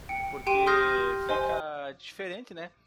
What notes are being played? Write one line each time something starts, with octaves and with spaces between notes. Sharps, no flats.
G5 C#7
G4 G5 C6 D#7
C6 D#6 F6 G6 A#6 C7
C5 D#5 G#5 C6